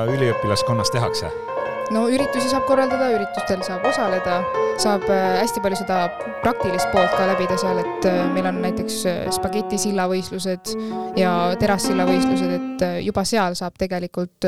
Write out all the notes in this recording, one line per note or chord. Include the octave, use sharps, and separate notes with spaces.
C#5
C5
C5
A#4
A4
A#4
C5
C#5
C5
C#5
C5
C5
C#5
F5
F5
D#5
C#5
D#5
C#5
C5
A4
F#4
A4
A#4
F5
D#5
C#5
A#4
C#5
F5
D#5
C#5
C5
A#4
A4
F4
D#4
C4
C#4
C4
A3
F#3
A3
F#3
A3
A#3
A#3
C4
C4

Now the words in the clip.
üliõpilaskonnas tehakse? No üritusi saab korraldada, üritustel saab osaleda, saab äh, hästi palju seda praktilist poolt ka läbida seal, et äh, meil on näiteks äh, spagetisilla-võistlused ja terassilla-võistlused, et juba seal saab tegelikult